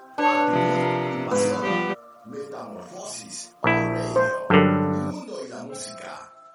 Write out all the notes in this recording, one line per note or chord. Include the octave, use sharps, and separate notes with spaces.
D4 B4 C#5
C3 F3
A#4
G#2 B3
F3 G3 G4
A#1 E4
C5
G2 D3 F#3 A4 A#4